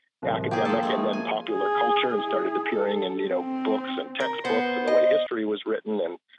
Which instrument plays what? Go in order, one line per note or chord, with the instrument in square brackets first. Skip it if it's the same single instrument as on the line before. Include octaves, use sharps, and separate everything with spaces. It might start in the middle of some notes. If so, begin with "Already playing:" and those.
[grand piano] D1 C2 F3
[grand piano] A#3 F4 [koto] G4 G#4
[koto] F3 A4
G#3 A3
G#5
[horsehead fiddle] G#4
E4 G#4
A4
C4
[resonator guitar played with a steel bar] A#4
[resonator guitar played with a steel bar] B3 [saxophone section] C5
[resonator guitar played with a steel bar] D#5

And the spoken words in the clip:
academic and then popular culture and started appearing in you know books and textbooks and the way history was written and